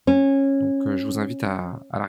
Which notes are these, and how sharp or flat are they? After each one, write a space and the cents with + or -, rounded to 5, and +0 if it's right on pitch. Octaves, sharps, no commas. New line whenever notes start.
C#4 -20